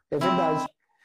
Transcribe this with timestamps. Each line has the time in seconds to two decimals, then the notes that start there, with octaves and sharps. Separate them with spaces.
0.21 C4 E4